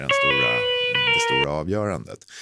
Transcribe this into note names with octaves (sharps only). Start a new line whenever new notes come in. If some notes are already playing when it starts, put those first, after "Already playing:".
C#5
B4
B4
A#4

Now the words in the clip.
den stora, det stora avgörandet.